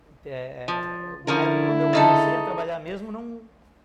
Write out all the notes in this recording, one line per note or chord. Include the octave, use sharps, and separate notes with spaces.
F3
D3 F3 C#4 E4 A#4
C#3 D#4 A4